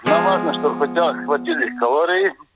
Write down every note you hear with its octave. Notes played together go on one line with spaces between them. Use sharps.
F3 G#3 B3 G#5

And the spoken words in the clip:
Нам важно, чтобы хотя хватили калории,